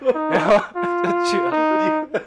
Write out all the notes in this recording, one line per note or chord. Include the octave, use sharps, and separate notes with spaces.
D#4
F4
F4
D#4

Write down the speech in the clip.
然后就去了。你